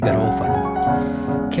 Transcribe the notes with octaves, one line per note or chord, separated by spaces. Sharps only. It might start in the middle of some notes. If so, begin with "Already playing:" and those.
C#2 C#3 F#3 E5
F#5
C#2 C#3 F#3 F#5
G#5
C#6
F#5
E2 C#3 G#3
E2 C#3 G#3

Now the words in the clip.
garofano, che